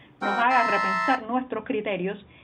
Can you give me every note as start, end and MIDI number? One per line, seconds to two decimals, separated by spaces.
0.22 0.42 60
0.22 0.42 66
0.22 0.42 70
0.22 0.42 79
0.50 1.15 76
0.50 1.15 81
0.50 1.15 82
0.50 1.15 84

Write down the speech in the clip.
nos haga repensar nuestros criterios